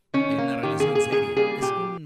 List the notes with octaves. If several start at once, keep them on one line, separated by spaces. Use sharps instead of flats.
D#3 C#4
A#3
D#3 G4
G#4
A#3
G#4
A#2 G#4
G3 A#3 G#4
A#2 G4